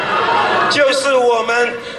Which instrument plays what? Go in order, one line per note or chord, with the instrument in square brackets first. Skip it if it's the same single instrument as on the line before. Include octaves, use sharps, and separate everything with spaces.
[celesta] D#6
C#6
A#5
G#5
F#4 F#5
D#6 G#6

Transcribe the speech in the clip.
就是我们